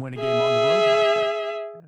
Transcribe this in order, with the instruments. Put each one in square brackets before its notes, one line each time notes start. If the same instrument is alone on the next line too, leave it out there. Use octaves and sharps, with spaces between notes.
[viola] G#4 E5